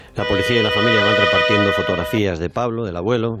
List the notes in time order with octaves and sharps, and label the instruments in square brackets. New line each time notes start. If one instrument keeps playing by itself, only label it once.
[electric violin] B4 D#5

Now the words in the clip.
La policía y la familia van repartiendo fotografías de Pablo, del abuelo.